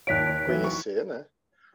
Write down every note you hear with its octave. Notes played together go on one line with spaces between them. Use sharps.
D#2 C#5 F#6 B6 D7
E3 F#3
C#6